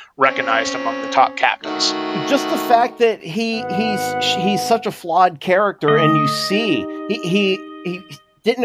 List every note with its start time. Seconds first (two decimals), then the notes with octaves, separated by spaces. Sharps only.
0.24 C4 C#4
1.64 D#3 A3 F#4
3.52 G#1 B3 F#5
5.88 D3 A3 D#5
6.51 D#4 G4